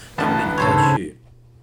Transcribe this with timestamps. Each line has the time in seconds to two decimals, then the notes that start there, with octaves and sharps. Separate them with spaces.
0.18 A1 D2 B4 A5
0.58 G#2 C#3 A4 C5 C#5